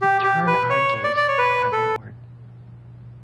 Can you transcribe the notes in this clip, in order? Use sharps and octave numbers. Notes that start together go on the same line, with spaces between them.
G4
G4
B4
C#5
D5
D5
C#5
B4
A4